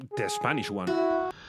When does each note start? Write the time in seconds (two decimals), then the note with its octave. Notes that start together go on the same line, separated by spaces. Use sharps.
0.12 G#4
0.87 E4 F#4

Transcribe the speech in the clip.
the Spanish one?